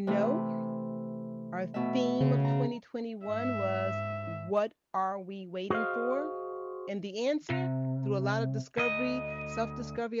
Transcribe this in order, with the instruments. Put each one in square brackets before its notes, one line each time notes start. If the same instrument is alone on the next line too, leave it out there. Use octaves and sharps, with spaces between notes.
[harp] C3 E3 A3
B2 A3 E5
[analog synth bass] C#3
[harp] A#5
[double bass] G#2 [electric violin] E5
[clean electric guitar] F#4 G#4 C5 D#5 F5
[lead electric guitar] C3
D2 D#5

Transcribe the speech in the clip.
know, our theme of 2021 was What are we waiting for? And the answer, through a lot of discovery, self discovery,